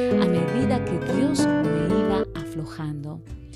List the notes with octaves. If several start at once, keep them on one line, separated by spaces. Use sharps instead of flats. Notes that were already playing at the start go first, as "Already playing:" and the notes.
Already playing: B3
G#3
C#3
G#3
C#3
B3
F#3 C#4
C#3 D4
A3 D4
A3 D4